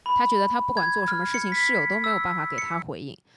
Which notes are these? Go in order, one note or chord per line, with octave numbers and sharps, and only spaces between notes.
B5
G#6
F6
C#7
B6
E6
C#7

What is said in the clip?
他觉得他不管做什么事情，室友都没有办法给他回应。